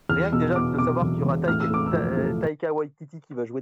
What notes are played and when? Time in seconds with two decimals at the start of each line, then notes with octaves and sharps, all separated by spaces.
0.09 E2 F6
0.33 B2 E6
0.56 B2 D6
0.78 B2 D6
1.02 E1
1.24 E1
1.48 A2 F6
1.60 E6
1.70 A3 D6
1.86 E6
1.93 F3
2.17 A3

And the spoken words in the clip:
Rien que déjà de savoir qu'il y aura Taika, Ta- Taika Waititi qui va jouer